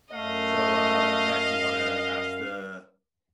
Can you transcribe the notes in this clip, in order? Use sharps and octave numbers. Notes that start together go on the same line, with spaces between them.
F#2 A3 D#5 F5